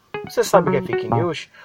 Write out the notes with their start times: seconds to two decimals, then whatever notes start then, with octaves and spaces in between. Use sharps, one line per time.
0.14 G#4
0.27 F#5
0.54 F3
0.67 F#3
0.93 F#4
1.12 A#2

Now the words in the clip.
você sabe o que é fake news?